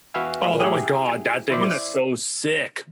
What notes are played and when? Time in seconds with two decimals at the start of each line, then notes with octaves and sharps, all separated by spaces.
0.14 E2 F#4 B4 E5 F5 G#5
0.59 E4 G4 G#4
1.50 E4 C5 D5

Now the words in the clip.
Oh, oh that my was god, that thing When is that's- so sick.